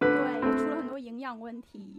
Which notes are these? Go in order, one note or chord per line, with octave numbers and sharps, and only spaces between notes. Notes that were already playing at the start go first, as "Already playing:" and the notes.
D3 B4
A3 C4